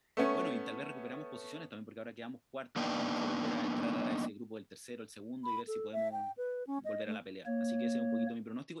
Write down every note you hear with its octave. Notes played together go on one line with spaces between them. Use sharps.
A3 B3 C#4
A#3 B3 D4 D#4 G5
B5
A4
E5
G5
B4
C#4
D#5
A3
A#3 C#5